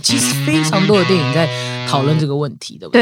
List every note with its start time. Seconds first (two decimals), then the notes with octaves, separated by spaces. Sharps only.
0.10 A#2
0.21 B2
0.33 C#3
0.53 D#3
0.73 D#3
0.93 B2